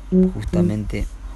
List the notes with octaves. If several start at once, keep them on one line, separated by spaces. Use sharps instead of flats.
F#3
F3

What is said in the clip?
justamente